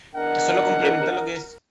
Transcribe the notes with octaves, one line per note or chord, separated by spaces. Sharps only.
E2 D4 A#4 D#5 F#5